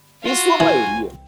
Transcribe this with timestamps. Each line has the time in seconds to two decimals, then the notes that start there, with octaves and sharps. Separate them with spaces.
0.23 F4 F#4
0.60 E3 G#5